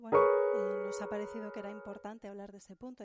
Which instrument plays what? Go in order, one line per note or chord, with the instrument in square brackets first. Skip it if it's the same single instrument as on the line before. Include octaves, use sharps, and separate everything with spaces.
[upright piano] G#4 A#4 B4 C#5 C#6